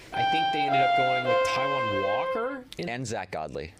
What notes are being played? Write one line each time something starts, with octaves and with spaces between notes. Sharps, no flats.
G5
F5
C5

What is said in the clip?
I think they ended up going with Taijuan Walker in, And Zack Godley.